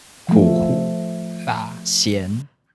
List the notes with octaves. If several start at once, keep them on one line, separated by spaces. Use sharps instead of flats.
F3 A3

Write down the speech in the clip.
苦、苦、辣、咸、